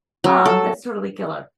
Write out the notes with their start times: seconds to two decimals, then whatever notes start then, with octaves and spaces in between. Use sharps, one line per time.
0.24 F#3
0.46 A4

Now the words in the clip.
Um, that's totally killer.